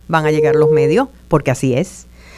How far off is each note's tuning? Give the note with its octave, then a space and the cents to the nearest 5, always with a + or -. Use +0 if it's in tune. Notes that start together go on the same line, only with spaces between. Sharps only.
A#4 -10